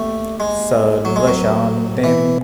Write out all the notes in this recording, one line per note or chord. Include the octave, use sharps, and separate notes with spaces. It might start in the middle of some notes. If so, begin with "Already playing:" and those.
Already playing: A3
G#3
F#3
G#3
F#3
E3